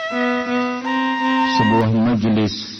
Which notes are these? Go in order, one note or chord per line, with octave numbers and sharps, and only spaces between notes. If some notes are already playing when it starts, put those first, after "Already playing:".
Already playing: E5
B3
B3
C4 A#5
C4